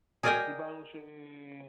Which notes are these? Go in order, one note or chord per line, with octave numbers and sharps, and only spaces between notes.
G#4 A#4 D5 D#5 G5 G#5